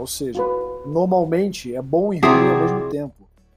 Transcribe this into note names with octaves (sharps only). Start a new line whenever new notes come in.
F4 F#4 B4
C3 F3 C4 E4 F#4 G#4 D5 E5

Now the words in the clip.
Ou seja, normalmente é bom e ruim ao mesmo tempo.